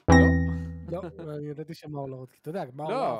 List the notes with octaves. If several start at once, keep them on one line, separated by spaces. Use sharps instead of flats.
E2 E3 C4 A#6